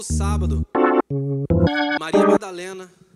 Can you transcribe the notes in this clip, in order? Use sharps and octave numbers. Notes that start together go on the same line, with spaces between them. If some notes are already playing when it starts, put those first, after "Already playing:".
D#2
C4 D4 F4 F#4 A4
C#3
E2 G2 E3 F3
D4 F#5 G#6
G3 G#3 D4 D#4 G4 G#4